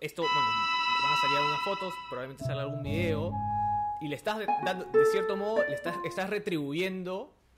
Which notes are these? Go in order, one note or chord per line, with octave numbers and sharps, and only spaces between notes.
B5 E6
C3 C#4 E5
F#1 G#2 C#4
G#5
G#5
F#4
A4
D5
F4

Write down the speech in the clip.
esto, bueno, van a salir algunas fotos, probablemente salga algún video, y le estás dando, de cierto modo, le estás, estás retribuyendo